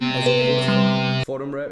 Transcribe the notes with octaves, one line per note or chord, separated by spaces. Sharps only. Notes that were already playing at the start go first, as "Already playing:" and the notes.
Already playing: C3 B3
B4
G3